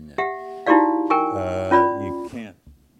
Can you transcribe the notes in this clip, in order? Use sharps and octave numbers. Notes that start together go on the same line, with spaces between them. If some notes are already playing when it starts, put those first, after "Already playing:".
G4 E5 F#5
D#4 E4 F#4 G4 D5 F5
A#4 G5 G#5 C#6
C#4 F4 D5 B5